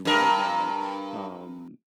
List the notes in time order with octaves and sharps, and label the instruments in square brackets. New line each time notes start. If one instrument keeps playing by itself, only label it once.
[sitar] G2 A#4